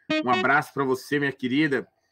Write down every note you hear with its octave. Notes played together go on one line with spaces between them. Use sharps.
D#4
F#4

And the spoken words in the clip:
Um abraço para você, minha querida.